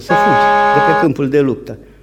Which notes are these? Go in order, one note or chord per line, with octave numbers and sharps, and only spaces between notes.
G#3 C#5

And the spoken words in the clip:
Să fugi de pe câmpul de luptă.